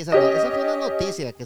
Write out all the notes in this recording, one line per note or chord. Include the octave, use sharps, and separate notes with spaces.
C#4 G4 D#5